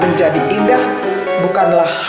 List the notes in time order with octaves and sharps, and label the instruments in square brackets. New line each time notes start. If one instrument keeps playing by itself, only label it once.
[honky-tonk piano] F#1 G#2 G#5 [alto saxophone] G4
[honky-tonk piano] C#3 F#5 G5 [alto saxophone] G#4
[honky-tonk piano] D#4 G4
G3 F#4
[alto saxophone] C#5
E5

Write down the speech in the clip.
menjadi indah bukanlah